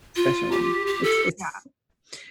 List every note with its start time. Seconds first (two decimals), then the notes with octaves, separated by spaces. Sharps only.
0.16 F4
0.51 G4
0.87 G4
1.04 A4